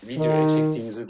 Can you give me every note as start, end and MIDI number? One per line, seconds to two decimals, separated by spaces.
0.17 0.71 51